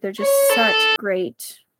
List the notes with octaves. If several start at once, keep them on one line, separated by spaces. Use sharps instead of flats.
C#5
A4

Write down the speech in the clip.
They're just such great